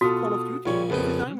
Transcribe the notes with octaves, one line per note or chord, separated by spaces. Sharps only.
B2 F4 F#4 A4 D#6
A#1 C#3 G3 F4 C#5
A#1 F2 C#3 F3 G4 B4